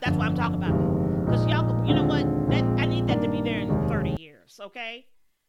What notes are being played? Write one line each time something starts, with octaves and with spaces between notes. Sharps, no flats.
G1 F2 D3
G1 F2 C3 D#3 G#3
A#1 A#2 F3 G#3 D#4
D#2 D3 G#3 C4 F4
A#1 A#2 G#3 C4
G2 D#3 A#3 D4
F1 D#2 D#3 G#3